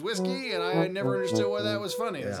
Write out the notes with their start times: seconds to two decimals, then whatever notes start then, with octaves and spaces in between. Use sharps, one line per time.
0.15 F#3 B4
0.44 A4
0.73 E3
1.01 C3 B4
1.31 A2
1.59 A2
1.88 B4